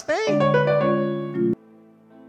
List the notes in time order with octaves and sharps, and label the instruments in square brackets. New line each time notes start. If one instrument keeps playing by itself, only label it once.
[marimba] D3 G#3 D4 [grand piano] D5
[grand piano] C#5
B4
D5
[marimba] G#3 C#4 F4 [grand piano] C#5
[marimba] B2 F#3 A3 C#4 F4